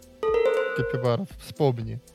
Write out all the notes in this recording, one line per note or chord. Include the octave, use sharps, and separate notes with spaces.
A4
A#4
C5
C5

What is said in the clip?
Капибаров, вспомни,